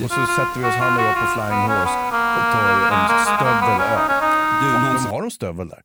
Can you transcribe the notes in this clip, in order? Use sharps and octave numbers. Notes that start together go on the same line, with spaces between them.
F4
F4
F#4
F4
F#4
F4
B3
C#4
B3
A#3
G#3
A#3
G#3
G#3
A#3
B3
C#4
D#4
C#4
D#4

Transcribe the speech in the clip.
Och så sätter vi oss, han och jag, på Flying Horse och tar en stövel öl. Du, Ja, någon de som- har de stövel där.